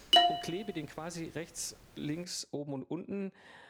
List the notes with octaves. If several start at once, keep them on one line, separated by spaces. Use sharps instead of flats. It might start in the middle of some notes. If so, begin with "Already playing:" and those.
F5 F#7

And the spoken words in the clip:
und klebe den quasi rechts, links, oben und unten